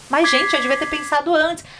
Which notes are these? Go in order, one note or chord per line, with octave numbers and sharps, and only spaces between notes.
D6 G#6 B6 C7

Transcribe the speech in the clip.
Mas, gente, já devia ter pensado antes.